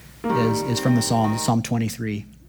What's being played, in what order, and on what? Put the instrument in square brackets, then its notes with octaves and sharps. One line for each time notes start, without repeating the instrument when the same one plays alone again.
[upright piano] A#3
[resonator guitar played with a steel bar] D#3 [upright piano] G3
[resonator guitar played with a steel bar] C4
D#3